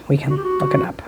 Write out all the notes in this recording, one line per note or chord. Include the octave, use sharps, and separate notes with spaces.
F#4
G4
F#4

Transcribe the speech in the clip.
we can look it up.